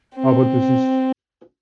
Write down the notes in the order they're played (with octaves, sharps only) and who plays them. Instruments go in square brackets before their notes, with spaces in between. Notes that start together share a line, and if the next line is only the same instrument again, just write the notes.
[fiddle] C4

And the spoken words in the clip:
Aber das ist